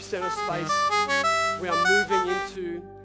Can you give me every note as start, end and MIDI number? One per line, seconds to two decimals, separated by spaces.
0.21 0.33 69
0.36 0.50 68
0.50 0.65 51
0.69 0.85 74
0.90 1.02 68
1.08 1.23 61
1.23 1.53 76
1.71 1.84 74
1.85 2.01 78
2.11 2.21 69
2.27 2.44 67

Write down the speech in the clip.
Center space, we are moving into